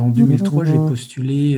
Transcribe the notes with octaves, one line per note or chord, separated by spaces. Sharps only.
A#3
D3
G3
D3
D#3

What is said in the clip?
en 2003, j'ai postulé